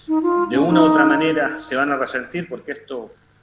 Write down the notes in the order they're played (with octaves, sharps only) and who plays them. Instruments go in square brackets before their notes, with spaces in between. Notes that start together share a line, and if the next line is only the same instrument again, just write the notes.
[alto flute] D#4
F4
C#4
D#4